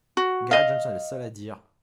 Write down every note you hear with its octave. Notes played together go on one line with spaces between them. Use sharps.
F#4
D#5 F5